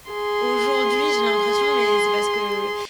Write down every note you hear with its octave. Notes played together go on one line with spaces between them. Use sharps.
G#4 C6